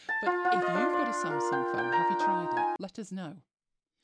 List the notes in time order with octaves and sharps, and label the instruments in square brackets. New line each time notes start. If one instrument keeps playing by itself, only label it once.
[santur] A5
F4
F4
D#5
D4
D5
A#4
G5
G5
A#5
D#4
G#5